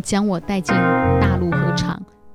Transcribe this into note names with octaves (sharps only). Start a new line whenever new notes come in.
B2 C4 D#4 F4 A#4
F#1 F2 C3
C#3 F3 D4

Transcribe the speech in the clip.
将我带进大陆河场，